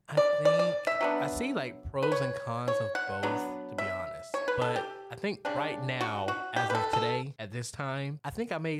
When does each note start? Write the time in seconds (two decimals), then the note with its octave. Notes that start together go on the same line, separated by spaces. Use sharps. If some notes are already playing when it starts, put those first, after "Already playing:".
0.17 D5
0.45 D5
0.59 D5
0.87 E5
1.01 F#3 B3 D4
2.03 B4
2.12 C#5
2.68 C#5
2.95 F#5
3.23 F#3 B3 D4
3.78 E5
4.34 C#5
4.48 B4
4.62 A4
4.76 G4
5.45 C#3 G3 D4
6.01 F#4
6.28 F#4
6.56 G4
6.70 B4
6.75 A4
6.93 A4